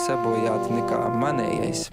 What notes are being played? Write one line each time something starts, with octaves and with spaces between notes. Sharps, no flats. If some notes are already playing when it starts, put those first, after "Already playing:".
Already playing: F4
B2 G3
F4
A2 E3 G3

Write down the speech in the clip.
sabojāti nekā manējais.